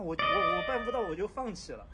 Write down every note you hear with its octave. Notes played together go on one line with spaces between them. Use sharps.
D5 D#5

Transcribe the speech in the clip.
我我我办不到，我就放弃了。